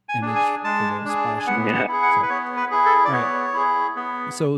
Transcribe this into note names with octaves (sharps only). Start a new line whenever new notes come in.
G#5
D4 G#4
G#5
G#3 A5
D4 G#4
G#5
B3 F#5
F#5
E4 G#4
F#5
B4
B3 C#5
B4
E4 G#4
A4
D5
B3 C#5
E4 G#4
B3